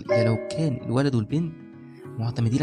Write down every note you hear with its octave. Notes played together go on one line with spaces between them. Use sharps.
F#4 D5 D#5 G5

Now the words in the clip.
إلا لو كان الولد والبنت معتمدين